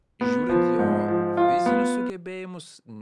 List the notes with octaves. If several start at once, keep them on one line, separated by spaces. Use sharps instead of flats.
B3
F3
G#2
F3
F4
B3